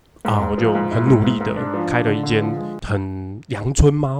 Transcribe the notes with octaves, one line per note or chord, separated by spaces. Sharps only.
G#2
G#2
F3
G#2
E4
G#2
G#2
G#2
D4
F3
D4
D3
D3
F3
G#3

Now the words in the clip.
然啊我，就很努力的开了一间很阳春吗？